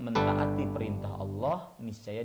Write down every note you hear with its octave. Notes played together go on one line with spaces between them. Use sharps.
G1 G3 D4 A4 B4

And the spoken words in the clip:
mentaati perintah Allah, niscaya